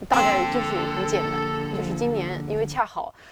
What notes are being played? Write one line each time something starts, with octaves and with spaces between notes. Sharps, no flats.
A#1 D3 C4 A4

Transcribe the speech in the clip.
大概就是很简单，就是今年因为恰好，